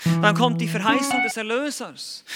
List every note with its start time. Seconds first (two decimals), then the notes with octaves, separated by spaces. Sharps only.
0.06 E3
0.88 C#4
1.11 F#5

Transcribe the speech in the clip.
Dann kommt die Verheißung des Erlösers.